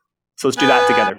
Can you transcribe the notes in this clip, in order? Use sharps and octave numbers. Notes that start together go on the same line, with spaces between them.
B3 B4 G#5 F#6